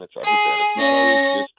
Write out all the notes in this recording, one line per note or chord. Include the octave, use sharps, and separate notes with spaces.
G#4
C#4 A#6